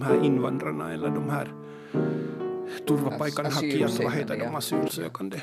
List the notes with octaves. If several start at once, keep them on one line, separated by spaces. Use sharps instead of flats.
D3 F#3 A#3 F#4 A4
D3 A3
C3 D#3 F#3 A#3
F#4
D3 A3
A#2 F#3 A3
C3 G3 A#3 D#4 G4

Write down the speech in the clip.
här invandrarna eller de här turvapaikanhakijat, vad heter de, asylsökande.